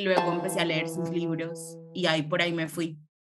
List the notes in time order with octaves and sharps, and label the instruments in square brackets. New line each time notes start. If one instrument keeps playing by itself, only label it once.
[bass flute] E3 [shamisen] F3 A5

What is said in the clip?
luego empecé a leer sus libros y ahí por ahí me fui.